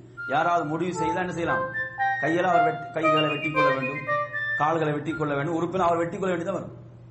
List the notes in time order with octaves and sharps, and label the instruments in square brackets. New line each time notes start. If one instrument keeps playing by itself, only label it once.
[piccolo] F6
[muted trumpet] A4
[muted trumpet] C5 [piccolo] G6
[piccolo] A6
[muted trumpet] G5 [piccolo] A#6
[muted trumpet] F5
[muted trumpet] D#5 [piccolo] D7
[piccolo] F7
D#7
D7
[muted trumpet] C5 [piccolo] D7
[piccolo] A#6
D#7
C7
[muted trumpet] D5 [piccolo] A#6
[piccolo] A6
F6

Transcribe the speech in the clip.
யாராவது முடிவு செய்தால் என்ன செய்யலாம்? கையெல்லாம் அவர் வெட்டி கைகளை வெட்டி கொள்ள வேண்டும் கால்களை வெட்டி கொள்ள வேண்டும் உறுப்பினர் அவர் வெட்டி கொள்ள வேண்டியதான் வரும்.